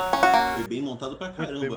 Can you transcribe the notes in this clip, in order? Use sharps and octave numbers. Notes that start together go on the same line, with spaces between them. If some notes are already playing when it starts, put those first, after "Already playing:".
Already playing: F#3
C#4
F#4
A#3